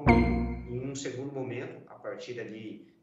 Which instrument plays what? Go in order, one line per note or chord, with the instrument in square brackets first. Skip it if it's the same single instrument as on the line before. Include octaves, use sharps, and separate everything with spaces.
[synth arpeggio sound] B1 F2 A#3 F4 C7